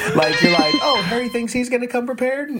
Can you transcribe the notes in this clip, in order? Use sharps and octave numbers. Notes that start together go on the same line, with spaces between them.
G#5
A#4
C5
C6